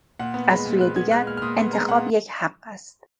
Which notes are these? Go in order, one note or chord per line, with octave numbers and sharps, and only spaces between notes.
A#2 F#5
B3
G#3 B5
A#2
A#2 F#6
B3 G#6
G#3 F#6
A#2 F6
F6
A#2 D#6
B3
G#3 A#5
A#2 F#5